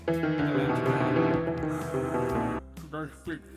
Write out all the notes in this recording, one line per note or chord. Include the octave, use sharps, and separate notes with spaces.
E3
D#3
D3
C3
B2
C3
B2
E3
E3
E3
D#3
C3
B2
A#2